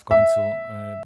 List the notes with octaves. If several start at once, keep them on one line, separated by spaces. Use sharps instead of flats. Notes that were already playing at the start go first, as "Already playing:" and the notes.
E5